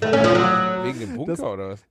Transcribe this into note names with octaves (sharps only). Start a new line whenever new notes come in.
A3
C#4
F3
F#3